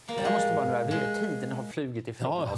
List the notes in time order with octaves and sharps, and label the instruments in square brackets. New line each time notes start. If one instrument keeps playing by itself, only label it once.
[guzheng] A#3
G3
G#3
G#3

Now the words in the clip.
Jag måste bara nu, tiden har flugit ifrån ja.